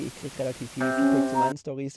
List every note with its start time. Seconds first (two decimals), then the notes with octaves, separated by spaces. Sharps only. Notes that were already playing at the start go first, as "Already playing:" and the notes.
0.81 C3
0.97 C#4
1.35 A#5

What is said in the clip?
Ich kriege relativ viel Feedback zu meinen Stories.